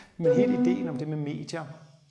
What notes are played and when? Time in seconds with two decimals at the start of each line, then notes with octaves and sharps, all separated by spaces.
0.24 B4
0.35 B3
0.46 B3